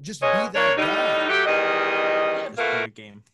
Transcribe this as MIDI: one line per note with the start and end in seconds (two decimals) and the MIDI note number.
0.22 0.43 47
0.22 0.43 56
0.22 0.43 61
0.22 0.43 73
0.22 0.43 75
0.55 0.72 58
0.55 0.72 62
0.55 0.72 73
0.77 1.25 45
0.77 1.25 55
0.77 1.25 63
1.28 1.45 54
1.28 1.45 57
1.28 1.45 67
1.45 2.44 40
1.45 2.44 51
1.45 2.44 55
1.45 2.44 75
2.58 2.82 47
2.58 2.82 57
2.58 2.82 58
2.58 2.82 65
2.58 2.82 70